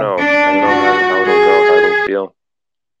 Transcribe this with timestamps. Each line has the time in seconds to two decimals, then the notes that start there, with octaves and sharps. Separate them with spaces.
0.18 D4
0.65 F#4
1.27 G#4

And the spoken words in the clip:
know. I don't know how how it'll go, how it'll feel.